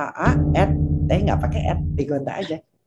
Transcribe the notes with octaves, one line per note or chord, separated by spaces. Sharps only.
F1 D#2 D3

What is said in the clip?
a at eh nggak pakai at degonta aja